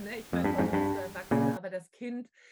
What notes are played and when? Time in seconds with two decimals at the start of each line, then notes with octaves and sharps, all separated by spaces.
0.33 F2
0.44 G2
0.58 F2 G#2
0.73 G2
1.31 A#2 C#3